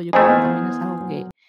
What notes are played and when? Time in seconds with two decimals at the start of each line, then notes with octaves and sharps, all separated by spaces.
0.13 F2 A3 G#4 C5 D#5 F5 A#5
0.25 E3 B3 F6
1.00 F#3